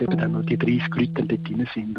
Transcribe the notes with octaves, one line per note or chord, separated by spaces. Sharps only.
F#3
E3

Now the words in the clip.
eben dann noch die 30 Leute dann dort drin sind.